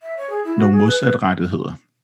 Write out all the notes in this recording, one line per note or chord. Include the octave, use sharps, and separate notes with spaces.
E5
C#5
G#4
E4
F#4
G#4
B4
B4